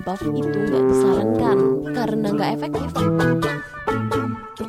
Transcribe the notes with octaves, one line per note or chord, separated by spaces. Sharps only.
D3
C3
A2
C3
D3
E3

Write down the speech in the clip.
buff itu nggak disarankan karena nggak efektif.